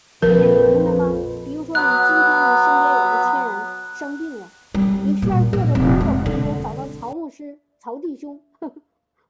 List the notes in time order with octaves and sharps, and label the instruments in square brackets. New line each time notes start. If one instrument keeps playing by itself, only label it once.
[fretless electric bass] A#1 F3 [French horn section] F2 B4 [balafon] A#4
[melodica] F#3 B3 [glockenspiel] F#6
[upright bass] G3
A#2
A#1
F1
G#3
D3